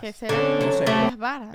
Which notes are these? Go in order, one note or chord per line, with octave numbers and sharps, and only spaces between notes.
D3 C4 C#4 F#4
F#3 E4 F#4
C3 A3